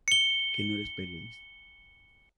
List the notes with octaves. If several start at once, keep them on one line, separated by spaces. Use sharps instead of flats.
C#7 G7